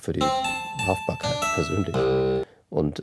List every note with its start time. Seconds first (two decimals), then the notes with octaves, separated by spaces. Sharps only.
0.21 C4
0.45 A5
0.79 A5
1.24 D4
1.42 E5
1.94 C2